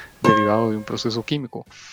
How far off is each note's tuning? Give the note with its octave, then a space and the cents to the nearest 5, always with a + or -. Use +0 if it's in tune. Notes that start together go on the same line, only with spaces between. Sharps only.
C5 +45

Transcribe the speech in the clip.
derivado de un proceso químico.